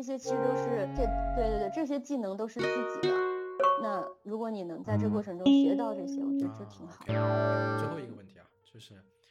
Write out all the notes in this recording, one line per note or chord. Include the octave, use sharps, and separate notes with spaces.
C#3 C#4 A#4 C5 G5
F#1 E5 F5
F#4 A#4 D#5
F#4 C5
C#5 C#6
G#2
C#4
A2 G3 D4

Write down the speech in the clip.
些其实都是这对对对，这些技能都是自己的。那如果你能在这过程中学到这些，我觉得就挺好。啊、OK OK，最后一个问题啊，就是